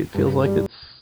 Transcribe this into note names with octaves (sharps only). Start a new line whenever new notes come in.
G2
G3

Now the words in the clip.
It feels like it's